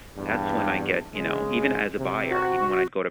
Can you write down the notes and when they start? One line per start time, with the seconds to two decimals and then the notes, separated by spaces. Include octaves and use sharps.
0.17 E2 G2
1.14 C#3 G#3
1.99 C3
2.31 F#4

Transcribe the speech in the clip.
that's when I get, you know, even as a buyer, even when I'd go to